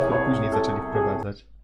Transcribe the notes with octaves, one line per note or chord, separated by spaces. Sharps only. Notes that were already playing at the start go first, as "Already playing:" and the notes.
Already playing: C2 C3 G#4 C#5
C#5
A4
G#4